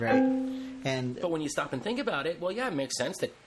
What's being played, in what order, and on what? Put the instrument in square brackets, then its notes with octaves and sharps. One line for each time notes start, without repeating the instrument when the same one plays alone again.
[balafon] C4 B4 C5 G5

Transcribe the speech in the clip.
right, and But when you stop and think about it, well, yeah, it makes sense that